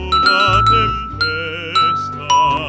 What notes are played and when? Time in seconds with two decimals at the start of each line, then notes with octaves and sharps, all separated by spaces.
0.12 E6
0.26 F6
0.40 E6
0.53 E6
0.67 E6
1.21 F6
1.75 E6
2.30 B5